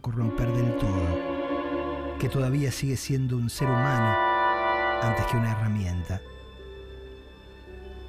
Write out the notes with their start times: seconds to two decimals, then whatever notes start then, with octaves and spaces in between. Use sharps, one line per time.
0.22 C#4 D4 F4 B4 C#5
3.60 A2 F4 B4 D5 B5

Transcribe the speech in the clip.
corromper del todo que todavía sigue siendo un ser humano antes que una herramienta.